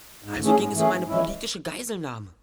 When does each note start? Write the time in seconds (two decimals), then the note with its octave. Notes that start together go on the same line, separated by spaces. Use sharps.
0.24 G#2
0.41 E3 A3 C#4 G#4
0.58 G#2
0.75 E3 A3 C#4 G#4
0.93 G#2
1.08 E3 G#3 C#4 E4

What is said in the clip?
Also ging es um eine politische Geiselnahme.